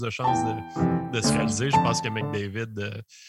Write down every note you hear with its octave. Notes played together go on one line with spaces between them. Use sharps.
A5
E2 E3 G5
F2 C3 E3
D2 D3
F2 D3 A5
D3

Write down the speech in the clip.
de chances de, se réaliser. Je pense que McDavid, euh,